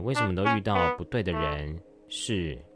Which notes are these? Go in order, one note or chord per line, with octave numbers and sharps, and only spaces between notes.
D4
C#4
B3
A3